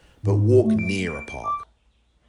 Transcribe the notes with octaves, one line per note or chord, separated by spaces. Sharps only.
G#2
A3
D7
D6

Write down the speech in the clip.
but walk near a park.